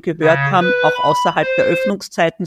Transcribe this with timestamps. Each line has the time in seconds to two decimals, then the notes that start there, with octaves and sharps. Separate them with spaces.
0.21 C#3
0.60 B4
0.95 B5
1.42 C5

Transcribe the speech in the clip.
gehört haben, auch außerhalb der Öffnungszeiten